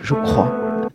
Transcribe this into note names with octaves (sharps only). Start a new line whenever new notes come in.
A3
B3
B3
A3